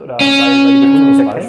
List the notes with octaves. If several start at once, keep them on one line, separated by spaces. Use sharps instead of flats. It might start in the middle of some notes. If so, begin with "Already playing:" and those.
C#4